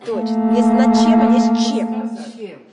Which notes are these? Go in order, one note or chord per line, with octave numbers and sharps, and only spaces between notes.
A3 A#3